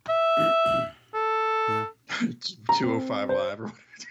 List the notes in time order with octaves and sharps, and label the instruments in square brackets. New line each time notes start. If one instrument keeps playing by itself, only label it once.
[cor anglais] E5
A4
[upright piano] A#5
C4
C5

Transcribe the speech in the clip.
Yeah. 205 Live or whatever.